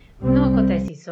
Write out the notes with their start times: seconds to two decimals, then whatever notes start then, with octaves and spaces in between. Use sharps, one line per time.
0.21 C2 C3 G3 C4